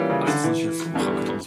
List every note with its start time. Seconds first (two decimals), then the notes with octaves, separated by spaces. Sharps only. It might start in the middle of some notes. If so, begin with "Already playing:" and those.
Already playing: E3 G3 A#3 C#4 F4
0.10 C#3
0.27 D3
0.44 E3
0.95 E2 D3 G3